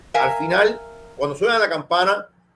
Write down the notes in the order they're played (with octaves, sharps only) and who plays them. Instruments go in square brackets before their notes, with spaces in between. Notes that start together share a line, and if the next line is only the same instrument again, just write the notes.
[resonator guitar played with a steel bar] A#4 E5 F5 G#5 A#5